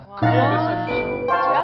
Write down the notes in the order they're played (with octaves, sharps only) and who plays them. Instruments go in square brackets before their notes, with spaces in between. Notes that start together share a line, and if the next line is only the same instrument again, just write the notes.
[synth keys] A#2 F5 A6 [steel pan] D#4 F#5 A#5
[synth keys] G1 B4 D7
[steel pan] C5 F5 A5 [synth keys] G5 C#6